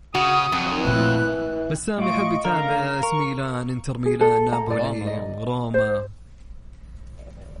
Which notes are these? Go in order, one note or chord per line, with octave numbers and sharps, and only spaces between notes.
C#3 F#4 D#6
F2 F#3
A#2 A3 E4 F#6
A2 F4 D#5 C#6 D7
D3 A#4 F5 A#5
A#4 C#6
G#4
A4
A#5
D5
D#5
C5